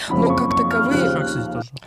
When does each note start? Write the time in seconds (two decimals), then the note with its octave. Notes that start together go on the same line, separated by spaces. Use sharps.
0.10 F#1 F2 C#3 F3 B5
0.30 C#6
0.50 C#6
0.71 F6
0.91 D#2 C#3 F3 F#6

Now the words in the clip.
Но как таковые... И в США, кстати, тоже.